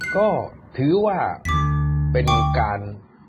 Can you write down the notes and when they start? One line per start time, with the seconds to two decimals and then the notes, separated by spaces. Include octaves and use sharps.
0.01 F#6 C7
1.45 D2 D6 B6
2.27 G5 C#6 D6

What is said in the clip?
ก็ถือว่าเป็นการ